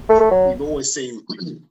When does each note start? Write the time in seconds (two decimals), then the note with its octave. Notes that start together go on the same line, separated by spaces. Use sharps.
0.09 A3
0.20 A3
0.31 F#3